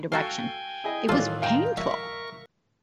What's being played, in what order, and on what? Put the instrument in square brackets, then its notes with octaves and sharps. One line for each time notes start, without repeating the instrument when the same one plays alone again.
[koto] F#4 A4 F5 [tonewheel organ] G5 G#5
[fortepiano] E4 G#4 D#5
[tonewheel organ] A2 D#3 [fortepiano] E3 F#3 D5 [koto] F4 [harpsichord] A4 C5
[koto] F3 G5 [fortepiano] F5 A#5
[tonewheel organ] A#4 C#6 [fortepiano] E5 [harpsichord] F5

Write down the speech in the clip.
direction. It was painful.